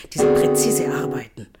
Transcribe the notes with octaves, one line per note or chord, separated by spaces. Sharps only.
D3 B3 C4 F#4 G#4 G5